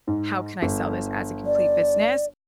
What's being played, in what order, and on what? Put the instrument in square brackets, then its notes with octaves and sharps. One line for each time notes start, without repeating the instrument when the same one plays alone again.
[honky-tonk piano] G#2
G1
[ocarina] D5